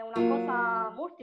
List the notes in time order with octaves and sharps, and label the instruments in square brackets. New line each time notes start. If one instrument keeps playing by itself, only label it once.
[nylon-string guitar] F#3 A#3 F4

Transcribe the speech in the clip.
una cosa molto